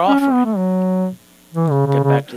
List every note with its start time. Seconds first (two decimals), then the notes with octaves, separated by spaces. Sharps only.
0.09 C#4
0.21 C#4
0.33 B3
0.45 A3
0.57 F#3
1.55 E3
1.71 C#3
1.87 C#3
2.04 C#3